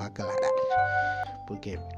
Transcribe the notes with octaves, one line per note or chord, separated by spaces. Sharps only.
C5
F#5